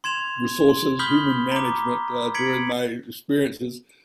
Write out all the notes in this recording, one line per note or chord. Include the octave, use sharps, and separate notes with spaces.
C6 G#6 E7 F7
C6
B5 D#6 F6 G6 B6 G7
A#5 D6
G#6 B6 C#7 D7 F#7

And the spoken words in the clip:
resources, human management uh, during my experiences.